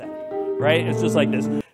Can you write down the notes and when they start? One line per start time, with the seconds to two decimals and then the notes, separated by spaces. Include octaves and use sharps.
0.03 D#4
0.31 G4
0.60 A#2
0.87 A3
1.15 D4
1.44 D3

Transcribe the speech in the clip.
at, right? It's just like this